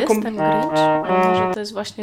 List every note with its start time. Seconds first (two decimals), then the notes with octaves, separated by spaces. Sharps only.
0.38 D#3
0.71 D#3
1.05 F#3